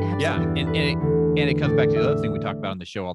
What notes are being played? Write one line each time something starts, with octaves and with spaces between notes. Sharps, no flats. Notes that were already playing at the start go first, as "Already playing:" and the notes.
Already playing: G2 G3 B3 B4
D5
E5
E2 E3 B3 D5
B4
E2 D3 A3
A2 A3 D5
E5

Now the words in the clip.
Absolutely. Yeah, and, and it and it comes back to the other thing we talk about on the show all